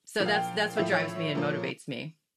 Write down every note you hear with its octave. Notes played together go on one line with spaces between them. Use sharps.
A#2 F3
F5
G5
A2 F3 E5
C#5
A#2 F3